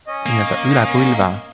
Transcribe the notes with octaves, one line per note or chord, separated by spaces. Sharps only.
C#4 D#5
A#3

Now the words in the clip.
nii-öelda üle põlve